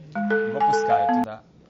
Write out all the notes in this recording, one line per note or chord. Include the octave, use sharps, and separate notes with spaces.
G#3
A4
G#5
A4
F5
B3